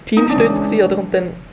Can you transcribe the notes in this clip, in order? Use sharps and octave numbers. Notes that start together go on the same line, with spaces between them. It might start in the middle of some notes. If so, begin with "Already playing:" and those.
D#4
C#3 E3 G#3 C#4 D4